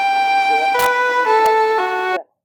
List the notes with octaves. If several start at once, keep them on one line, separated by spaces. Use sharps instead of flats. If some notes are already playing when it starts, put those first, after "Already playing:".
Already playing: G5
B4
A4
F#4